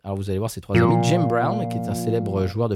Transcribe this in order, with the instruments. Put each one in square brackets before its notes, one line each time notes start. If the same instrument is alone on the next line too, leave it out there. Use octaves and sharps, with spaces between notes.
[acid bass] A#2 [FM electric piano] F3 A#3 F4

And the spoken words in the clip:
Alors vous allez voir ses trois amis, Jim Brown, qui est un célèbre joueur de